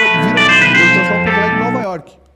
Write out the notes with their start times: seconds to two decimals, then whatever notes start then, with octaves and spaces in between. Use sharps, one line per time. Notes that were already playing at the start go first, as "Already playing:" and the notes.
Already playing: A3 B4
0.14 B1
0.37 E3 D5
0.49 C5
0.59 B1 B4
0.75 C5
0.81 F3
1.04 F2
1.26 G3 A4
1.48 B1